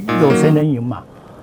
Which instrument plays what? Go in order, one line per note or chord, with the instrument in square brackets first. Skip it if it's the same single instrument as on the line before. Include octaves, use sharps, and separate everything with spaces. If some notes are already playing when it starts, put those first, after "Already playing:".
[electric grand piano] A#2 [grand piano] D#4
[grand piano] C#4
[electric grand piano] F#3 A#3
[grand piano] D#3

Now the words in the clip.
有谁能赢嘛？